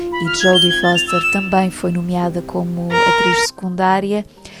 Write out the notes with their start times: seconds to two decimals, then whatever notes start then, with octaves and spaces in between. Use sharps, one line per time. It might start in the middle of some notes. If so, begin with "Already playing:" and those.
0.12 B5
0.26 F6
0.40 G#6
0.54 G7
0.70 G#6
0.83 A6
0.95 F7
1.08 E6
1.23 E7
2.92 A#4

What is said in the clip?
e Jodie Foster também foi nomeada como atriz secundária.